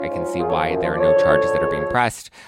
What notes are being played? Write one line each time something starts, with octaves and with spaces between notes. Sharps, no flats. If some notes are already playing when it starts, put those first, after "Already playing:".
Already playing: C#4 F4
G#2
F#3
F#2 F4 G#4
A4 C#5
F3
F#2
F3
D5
D2 A4 C#5
D3 F3
D2
D3 F3
C#2
C#3 F3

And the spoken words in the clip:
I can see why there are no charges that are being pressed.